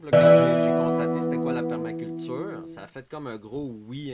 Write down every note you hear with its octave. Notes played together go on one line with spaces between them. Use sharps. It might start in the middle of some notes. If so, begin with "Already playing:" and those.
E3 B3 D5